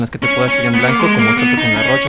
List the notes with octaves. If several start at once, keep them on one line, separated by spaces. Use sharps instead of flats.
C#4
C#4
B3
A#3
G#3
A#3
B3
D#4
C#4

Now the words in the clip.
las que te puedes ir en blanco, como salto con garrocha,